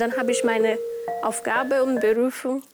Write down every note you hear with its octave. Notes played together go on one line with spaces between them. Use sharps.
C5
A#4
A#4
A#4
F5
D#5
D#5